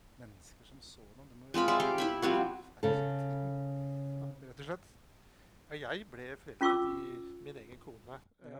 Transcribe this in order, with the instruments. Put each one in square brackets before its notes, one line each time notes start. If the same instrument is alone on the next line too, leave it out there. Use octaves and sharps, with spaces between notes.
[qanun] G#3 C4 F4 B5
G#4 D5 E5
G4 F5 G5
E4 E5 B5
F3 G3 C4 F#4
[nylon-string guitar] C#3 A4
[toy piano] C#4 F4 C#6 D6 E6